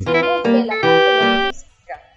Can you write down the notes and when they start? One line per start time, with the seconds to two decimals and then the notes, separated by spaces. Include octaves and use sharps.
0.06 E3 F4
0.14 E4
0.22 F4
0.44 G3 A#3
0.71 A4
0.83 E3 G4
1.20 G3 A#3